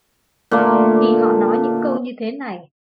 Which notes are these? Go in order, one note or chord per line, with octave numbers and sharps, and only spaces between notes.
A#2 D3 A3 A#3